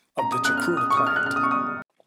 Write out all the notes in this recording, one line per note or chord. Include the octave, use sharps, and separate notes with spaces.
A#5
D#6
F#6
F6
D#6
C#6
D#6
F6
F#6
F6
D#6
C#6
D#6